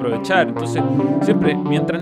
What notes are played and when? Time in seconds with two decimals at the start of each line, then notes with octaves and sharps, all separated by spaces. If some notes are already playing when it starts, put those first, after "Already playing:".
Already playing: C#3 C4
0.12 G3
0.34 A#2
0.56 A#2
0.78 C#3 C4
0.94 D3
0.99 G3
1.11 E3
1.21 G3
1.28 F3
1.44 D3 F#3
1.66 D3
1.77 E3